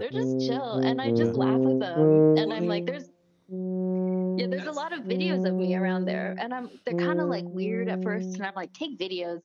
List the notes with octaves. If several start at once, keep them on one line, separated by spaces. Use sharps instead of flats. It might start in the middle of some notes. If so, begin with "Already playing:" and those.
C3
C3
A#2
C3
D#3
F3
F#3
F#3
F3
F#3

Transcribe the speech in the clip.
They're just chill, and I just Yeah. laugh with them. And Well, I'm like, there's yeah, there's a lot of videos of me around there, and I'm they're kind of like weird at first, and I'm like, take videos.